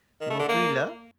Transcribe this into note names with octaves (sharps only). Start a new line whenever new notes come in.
D#3
A3
D3
A#3